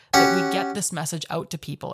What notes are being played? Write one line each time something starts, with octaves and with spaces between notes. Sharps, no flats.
C#4 F#4 G4 F#5